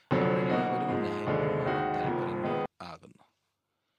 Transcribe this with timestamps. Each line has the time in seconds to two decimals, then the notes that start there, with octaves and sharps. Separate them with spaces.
0.11 F1 F2 D3 F#3
0.49 B2 A#3 D#4 F#4
0.88 G#2 F3 G#3
1.27 F1 D#2 D3 G#3
1.65 D#2 D#3 G#3 D#4 F#4
2.04 F1 F2 F3 A#3
2.43 D#3 G#3 B3